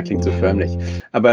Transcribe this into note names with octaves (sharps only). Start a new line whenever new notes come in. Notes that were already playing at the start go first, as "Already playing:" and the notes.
Already playing: F3
F2